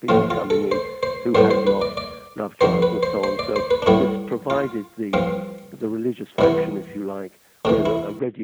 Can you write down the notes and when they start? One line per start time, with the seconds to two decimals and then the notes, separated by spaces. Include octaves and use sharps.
0.08 A1 A2 F3 F4
0.30 F4
0.50 A4
0.72 C5
1.03 C5
1.35 B1 A2 G3 B3 C5
1.51 C5
1.67 B4
1.82 D5
1.97 D5
2.61 F2 D3 F3 B3 C5
2.82 B4
3.03 C5
3.24 C5
3.39 D5
3.56 C5
3.71 B4
3.82 D4
3.86 B1 A2 G3 B3 E4
4.50 F4
5.13 G2 F3 C4 F4
6.38 C2 C3 E3 B3 E4
7.65 D2 C3 E3 D4
7.85 E4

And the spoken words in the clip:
people coming in who had lost loved ones and so on. So this provided the the religious faction, if you like, with a, ready